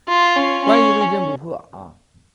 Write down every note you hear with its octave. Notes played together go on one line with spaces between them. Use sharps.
F4
C#4
C#4